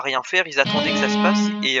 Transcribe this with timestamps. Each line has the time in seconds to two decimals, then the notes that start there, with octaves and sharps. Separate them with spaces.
0.66 G#3
0.77 D4
0.87 G#3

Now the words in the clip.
rien faire. Ils attendaient que ça se passe et